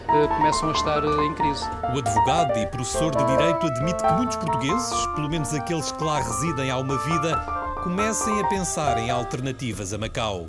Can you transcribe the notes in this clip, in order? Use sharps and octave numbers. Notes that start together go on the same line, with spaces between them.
E4 A#5
A3 A5
A#5
A3 C6
D6
D4 C6
D6
D4 E6
D6
D5 C6
A#3 A#5
A4 A5
A#3 F5
G4 F5
A#5
G4 G5
F5
G4 D5
G4
A3 C5
E4 D5
C5
D5 E5
E5
A3 C5
A4 G5
A3
A4 A#5
A#3 C6
F4 D6
D4
A#3
G5
C4
G5 C6
A#5
C4
D6
A4
D5
A4 D6
F5 D6
D4 E6
D6
C5
C6
D4 D6
C5 E6
G4 D6
C6
G5 A#5
G4
G4 F5
G4 F5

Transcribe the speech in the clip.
começam a estar em crise. O advogado e professor de Direito admite que muitos portugueses, pelo menos aqueles que lá residem há uma vida, comecem a pensar em alternativas a Macau.